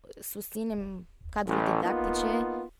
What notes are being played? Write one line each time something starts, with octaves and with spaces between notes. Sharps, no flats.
A1
A#3 B3 D#4 F4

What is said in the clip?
susținem cadrele didactice